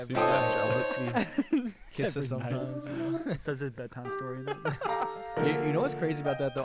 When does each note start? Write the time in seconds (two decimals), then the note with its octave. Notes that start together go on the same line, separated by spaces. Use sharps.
0.15 D#4 F4 A4 C5 C#5 G5 D#6
2.50 D4
2.94 E4
4.05 G4
4.85 G4 A4 F5 A#5
5.37 D3 F3 A3 A#3 A#4
6.24 D#5 G5